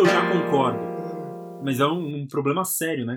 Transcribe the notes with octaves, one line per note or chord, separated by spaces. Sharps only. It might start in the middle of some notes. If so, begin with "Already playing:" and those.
F3 G3 G#3 A#3